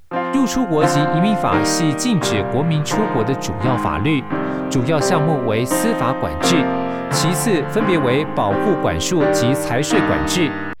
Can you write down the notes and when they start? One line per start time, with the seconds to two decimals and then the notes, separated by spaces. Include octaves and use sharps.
0.11 F3 C4 F4
0.81 D3 F3 C4 F4 C5
1.52 D#3 G3 A#3 D#4
2.21 C2 A#2 G3 A#3
2.90 D3 F3 G#3 D#4 A#4
3.61 G#2 D#3 G#3
4.30 F2 C3 D#3 G3
5.00 C3 G3 C4 G4
5.70 F3 C4 D#4
6.40 F2 C3 F3 A#3
7.11 D2 D3 F3
7.80 G2 D#3 G#3 C4
8.51 D#3 G3 C4 G4
9.20 G2 D#3 G3 D4 G4
9.90 G2 D#3 A#3 D#4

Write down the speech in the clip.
入出国及移民法系禁止国民出国的主要法律，主要项目为司法管制。其次，分别为保护管束及财税管制。